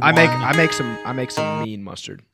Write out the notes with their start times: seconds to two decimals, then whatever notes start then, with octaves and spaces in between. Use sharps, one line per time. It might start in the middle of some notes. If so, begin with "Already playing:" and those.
0.16 D#4
0.53 G#4
1.37 D#3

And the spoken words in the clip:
I, I make. I make some I make some mean mustard.